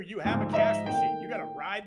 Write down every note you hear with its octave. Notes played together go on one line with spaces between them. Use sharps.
D2 G#2 F3
D#5 E5 A#5
D#3 A3 A#3 G5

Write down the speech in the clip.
you have a cash machine, you got to ride